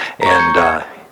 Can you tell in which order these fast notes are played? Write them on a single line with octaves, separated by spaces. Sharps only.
A#5 C#6 G#6 G6 C#7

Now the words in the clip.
and uh,